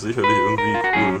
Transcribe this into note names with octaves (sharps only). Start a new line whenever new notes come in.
B4
A#4
F4
F#4
F#3 C#4 G#4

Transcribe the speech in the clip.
sicherlich irgendwie cool.